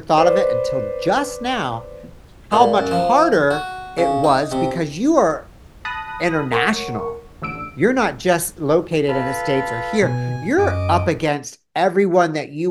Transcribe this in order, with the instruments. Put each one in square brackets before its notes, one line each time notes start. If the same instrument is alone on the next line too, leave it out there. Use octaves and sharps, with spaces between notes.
[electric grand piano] B4 C5 D5
[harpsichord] A#2
F#2
F3
F#4
C#3
D#4
C3
[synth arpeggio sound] A5 B5 D#6 F#6 A#6
A#4 C#5 F#5 C#6
A1 D3 E6 D7
[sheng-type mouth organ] F4 A4 B4
[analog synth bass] B2 [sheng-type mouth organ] G#5
[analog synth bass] F#2 [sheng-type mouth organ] D#5 D6